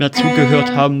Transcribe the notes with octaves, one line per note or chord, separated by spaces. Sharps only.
B3 F#5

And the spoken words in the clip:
mehr zugehört haben,